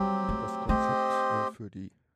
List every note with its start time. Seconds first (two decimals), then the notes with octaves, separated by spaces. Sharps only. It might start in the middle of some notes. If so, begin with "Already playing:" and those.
Already playing: F#3 G3 C4 G4
0.29 A3
0.68 A3 C4 G4 C5 D#5